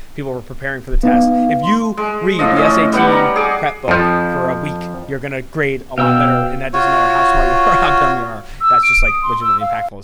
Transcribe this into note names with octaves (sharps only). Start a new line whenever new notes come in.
B3 D#4 F5
C6
G#3
A2 F3 D#5
C#4 D#5
G3 B3 G4 F#5
A#5
G#4 D6
F2 F3
B2 F5 G5 E6
F4 F#4 C#5
E6
D7
D#6
C6
E6
F5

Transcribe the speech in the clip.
People are preparing for the test. If you read the SAT prep book for a week, you're gonna grade a lot better, and that doesn't matter how smart you are, how dumb you are. That's just like legitimately impactful.